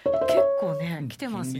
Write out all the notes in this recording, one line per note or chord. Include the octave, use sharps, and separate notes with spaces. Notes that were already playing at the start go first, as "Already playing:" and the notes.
C#5
E5
C5
E5
C#5